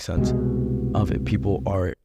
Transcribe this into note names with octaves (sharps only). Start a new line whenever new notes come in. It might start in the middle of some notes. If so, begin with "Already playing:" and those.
C2 B2 G#3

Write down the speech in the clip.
sense of it. People are